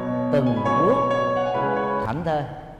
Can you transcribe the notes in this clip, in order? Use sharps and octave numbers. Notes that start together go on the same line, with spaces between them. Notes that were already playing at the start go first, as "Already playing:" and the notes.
Already playing: B2 F#3 B3 C#5
G#5
B5
B2 F#3 B3 C#5 C#6
C#5 C#6
F#5
G#5
C#3 G#3 E4 B4 B5
C#5 C#6